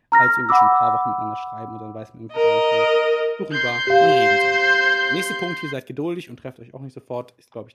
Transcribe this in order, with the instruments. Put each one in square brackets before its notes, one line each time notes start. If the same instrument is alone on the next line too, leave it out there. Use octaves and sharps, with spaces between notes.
[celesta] A#5 F6 A#6
F#5 B5 D6 E6
[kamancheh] A#4 D#5
[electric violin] C6 G6
[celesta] G4 F5 [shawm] C5